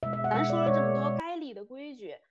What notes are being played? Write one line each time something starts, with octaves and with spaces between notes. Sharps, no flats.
B2 G#3 E5
E5
F#5
B2 G#3 E5
D5
B2 G#3 C#5